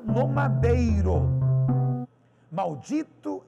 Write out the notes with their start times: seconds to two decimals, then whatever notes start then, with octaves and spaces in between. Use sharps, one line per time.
0.08 C3 A3
0.35 C3
0.62 E2
0.89 E2
1.15 C3
1.41 C3
1.68 C3 B3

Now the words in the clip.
no madeiro. Maldito